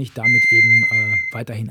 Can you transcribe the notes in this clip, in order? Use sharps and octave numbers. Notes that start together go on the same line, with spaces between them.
C7